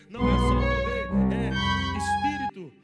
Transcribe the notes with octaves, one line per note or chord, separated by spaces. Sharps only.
B1 G2 G#3 B3 C6
C#5
C2
F2 B5 C#6 G6
G#5